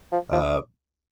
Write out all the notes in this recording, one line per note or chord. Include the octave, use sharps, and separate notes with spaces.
F3
F3